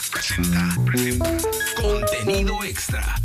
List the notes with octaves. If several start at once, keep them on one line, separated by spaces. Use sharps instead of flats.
G#6
F2
B1
B2
E4
A4
G#6
G#3
D#5
G3
B6